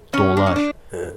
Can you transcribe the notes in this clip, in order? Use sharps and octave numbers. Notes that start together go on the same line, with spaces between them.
B2 C#4
A#3 D4
C#4
D4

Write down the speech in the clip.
dolar.